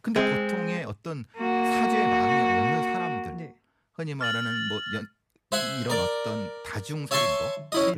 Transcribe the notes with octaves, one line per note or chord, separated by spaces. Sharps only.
G#3 C4
A#3 F#4
F6 A6 F#7
C5 E5 F#5 G#5
A#4 D5
C#5 E5 G#5 A5 C6 C#6
C#4 E4 D#5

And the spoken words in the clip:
근데 보통의 어떤 사죄의 마음이 없는 사람들, 네. 흔히 말하는 뭐 연, 이런 어떤 다중 살인범 네네.